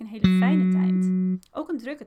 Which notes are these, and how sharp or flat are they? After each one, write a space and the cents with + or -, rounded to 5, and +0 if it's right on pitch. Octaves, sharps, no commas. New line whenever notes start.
F#3 +0